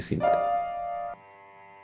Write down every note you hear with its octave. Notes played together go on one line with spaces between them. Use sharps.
D5 D#5 F5